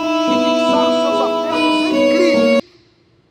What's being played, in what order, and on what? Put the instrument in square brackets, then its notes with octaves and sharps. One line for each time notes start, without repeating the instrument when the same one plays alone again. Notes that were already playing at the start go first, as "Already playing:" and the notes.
Already playing: [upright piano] D#4 [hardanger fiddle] E4
[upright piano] B3
B3
G#4
[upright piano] D#4 [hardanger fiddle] B4
[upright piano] B3 [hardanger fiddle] C#5
[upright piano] A#3